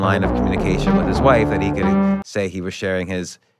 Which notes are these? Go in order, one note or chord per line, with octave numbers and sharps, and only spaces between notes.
G#2
B1
D1
G3
A1
D2
G3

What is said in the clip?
line of communication with his wife that he could say he was sharing his